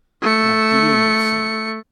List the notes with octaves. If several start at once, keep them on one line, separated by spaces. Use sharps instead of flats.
A3 C#7